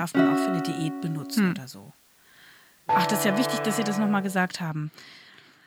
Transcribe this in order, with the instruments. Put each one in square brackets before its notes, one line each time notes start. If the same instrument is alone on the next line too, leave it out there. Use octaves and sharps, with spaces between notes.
[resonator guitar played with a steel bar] C#4 F#4 E5
[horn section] D3 E3 [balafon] A5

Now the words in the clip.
darf man auch für eine Diät benutzen hm. oder so. Ach, das ist ja wichtig, dass Sie das nochmal gesagt haben.